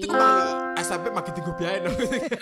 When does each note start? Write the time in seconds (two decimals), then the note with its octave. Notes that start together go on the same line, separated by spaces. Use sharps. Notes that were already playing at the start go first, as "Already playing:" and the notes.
0.09 C4 F4